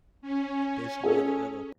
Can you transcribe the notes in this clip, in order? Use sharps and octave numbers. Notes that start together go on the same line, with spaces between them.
C#4
G#4 A4